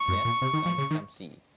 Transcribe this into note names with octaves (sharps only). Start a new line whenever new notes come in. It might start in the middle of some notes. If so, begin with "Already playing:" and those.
Already playing: C#6
F#2
A#2
C3
D#3
F3
C#3
D#3